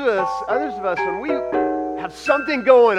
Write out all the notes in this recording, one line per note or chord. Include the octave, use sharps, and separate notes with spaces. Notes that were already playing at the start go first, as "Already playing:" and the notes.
C5 G5 A5 C#6
G#4 F#5
G4 G#5 A#5 G#6 D7
F#4 B4 D#5 E5
D#4 G4 G#4 A#4 C#5 F#5
F6 G6 E7